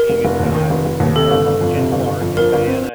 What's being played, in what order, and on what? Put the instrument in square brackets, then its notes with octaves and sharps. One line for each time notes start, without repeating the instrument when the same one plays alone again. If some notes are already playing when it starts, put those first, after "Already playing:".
Already playing: [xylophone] A#4
[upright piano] F1
F1
D#2
D#3
F1
F1
D#2
[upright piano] C3 [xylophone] A4
[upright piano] G1
G1
F2
C3
G1
G1
F2
[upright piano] F3 [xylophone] A#4
[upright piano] G1
C4